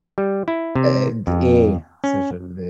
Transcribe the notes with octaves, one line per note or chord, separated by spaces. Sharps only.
G3
E4
C3
F2
C#4